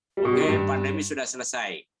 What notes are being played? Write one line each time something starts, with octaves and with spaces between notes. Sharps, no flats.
G3
B2
G3
D#3
G2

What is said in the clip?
oke okay, pandemi sudah selesai,